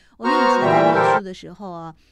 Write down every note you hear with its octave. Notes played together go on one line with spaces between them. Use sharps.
B3 F#4 C5 A#5 C#6 F6
A#2 D3 E3 G3 E5 G5
G4 A4 A#4 C5